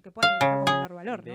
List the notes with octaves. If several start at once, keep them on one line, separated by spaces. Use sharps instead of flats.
F5
C#3
G#4